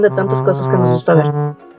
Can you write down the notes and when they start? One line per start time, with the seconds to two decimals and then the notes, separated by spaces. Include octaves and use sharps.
0.08 C3
0.26 C3
0.43 C#3
0.61 C3
0.78 B2
1.13 D3
1.32 D3